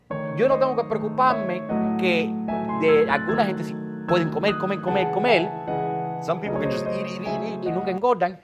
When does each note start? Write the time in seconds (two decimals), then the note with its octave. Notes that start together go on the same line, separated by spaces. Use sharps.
0.10 D#3 A3 C#5
0.50 C5 D#5
0.90 D#3 A3
1.29 C#5 E5
1.69 A2 F#3 A3 D#5 F#5
2.48 A2 F#3 A3 E5 G#5
2.68 G#5 C6
2.88 E6 G#6
3.09 F#6 A6
3.28 D#3 F#3 A3 E6 G#6
4.08 D#3 F#3 A3 E6 G#6
4.48 D#6 F#6
4.87 C#3 E3 G#3 F#5 A5
5.27 E5 G#5
5.67 C#3 E3 G#3 D#5 F#5
6.46 C#3 F#3 A3 D#5
6.56 C#5
6.65 C5 D#5
6.86 C5 D#5
7.26 C#3 F#3 A3 E5 G#5
7.66 D#5 F#5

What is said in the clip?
yo no tengo que preocuparme que de alguna gente si pueden comer, comer, comer, comer Some people can just eat, eat, eat, eat, y nunca engordan.